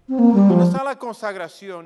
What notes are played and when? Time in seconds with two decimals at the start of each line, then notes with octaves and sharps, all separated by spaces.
0.09 C4
0.19 A#3
0.34 G3
0.50 F3